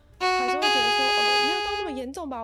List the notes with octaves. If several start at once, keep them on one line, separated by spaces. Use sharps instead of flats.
F#4
G#4